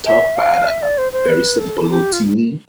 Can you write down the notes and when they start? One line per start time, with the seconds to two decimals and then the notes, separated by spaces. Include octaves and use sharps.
0.06 E5
0.36 F5
0.68 E5
0.82 D5
0.98 C5
1.13 C5
1.28 B4
1.59 A4
1.83 A4
1.90 G4
2.13 F4